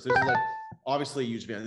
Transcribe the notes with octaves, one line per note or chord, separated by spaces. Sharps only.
B4
G5
A#5
F#5
A5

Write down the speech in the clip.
So this is like obviously a huge advantage.